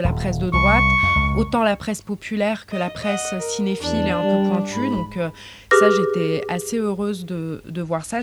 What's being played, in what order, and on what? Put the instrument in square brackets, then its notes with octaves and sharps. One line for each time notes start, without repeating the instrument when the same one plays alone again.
[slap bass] D#1
[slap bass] C2 [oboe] C#6
[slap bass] F2
C#2
[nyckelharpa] D#5
D#5 F#5
A#4
[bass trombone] E2 [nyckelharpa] D4 D5
[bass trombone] G3
[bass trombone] G#2 [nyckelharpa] B5
[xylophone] G4 G#4 B4 D6 F6 A#6